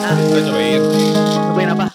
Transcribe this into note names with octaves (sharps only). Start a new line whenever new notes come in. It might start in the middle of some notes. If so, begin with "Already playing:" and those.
Already playing: G#3 C4
D#3
D#3
C#4
G#3
G#3
G#3
C#4
F#4